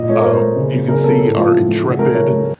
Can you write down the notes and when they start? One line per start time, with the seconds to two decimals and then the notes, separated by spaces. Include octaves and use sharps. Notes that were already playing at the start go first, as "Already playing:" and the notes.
Already playing: A#2 D#5
0.09 A3 C#5
0.19 A#4
0.25 A#2 C5
0.41 A3
0.56 C#3
0.73 F#3 A#3
0.88 C#3 A#4
1.04 F#3 A#3 A4
1.20 A2 A4
1.36 F3 A3 F4
1.52 A2
1.68 F3 A3
1.83 C#3 F#4
1.99 F#3 A3 A#4
2.15 C#3 C#5
2.31 F#3 A3